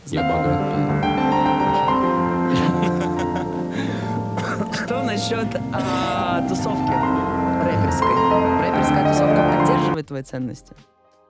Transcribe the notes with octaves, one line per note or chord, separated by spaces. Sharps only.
C4 F5
C4
D3
G3
D3
D2
D3 G5
C4 A5
C4 A#5
D3 G5
G3 A#5
G3 A#5
C4 C6
F3
F2
C4
F2
D3
F3
C4
F3
F2 A#5
F3
F2
G3
A2
A#3
G3 A5
A#3
A2
G3
A2
G3
A2 F5
G3
A#3
C2
C2
C3
C3 D#5
C2 D5
C2 F5
C3 G5
C2
D#3
C3 A5
A5
C2
A5
C2 A#5
F2 C6
F2
F2
C4
F2
F2
F2 A#5
A3 C6
F2 A#5
F2 D#5
F2
C4
D2 G5
G5
D3
G5
D3 D#5
F3 D5
D2 D#5
G5
F3 A#5
D3 C6
F3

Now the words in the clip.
Я Знакомых. богат, пи- очень. Что насчет а, тусовки рэперской? Рэперская тусовка поддерживает твои ценности?